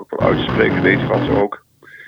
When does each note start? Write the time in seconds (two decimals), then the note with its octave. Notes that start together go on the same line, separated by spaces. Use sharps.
0.20 A1 D2 B2 D#3
0.46 F1 B1
0.67 A1 F#2 C#3
0.90 D#1 A1 C3
1.13 B2 D4
1.27 D#2 B2 C#4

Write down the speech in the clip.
ook wel uit te spreken, weet Frans ook.